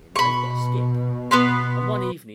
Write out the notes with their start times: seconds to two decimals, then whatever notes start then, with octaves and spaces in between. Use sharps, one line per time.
0.16 B2 B5 C#6
1.31 B3 B4 C6